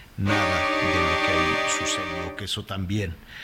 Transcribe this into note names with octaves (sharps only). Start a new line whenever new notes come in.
D4 D#4 G4 C#5 D5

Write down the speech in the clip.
nada de lo que ahí sucedió, que eso también,